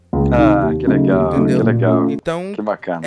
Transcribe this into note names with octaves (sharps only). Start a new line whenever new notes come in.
C#2
C3 D#3
D#2
C#3 F#3 A3 D#4
D#2
C#3 F#3 A3 D#4
A#2
A3 C#4 F4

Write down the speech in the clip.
Ah, que legal, Entendeu? que legal. Então, Que bacana.